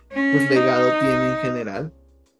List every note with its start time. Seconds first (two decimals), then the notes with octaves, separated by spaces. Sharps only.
0.13 C#4
0.55 D#4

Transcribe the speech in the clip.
pues legado tiene en general.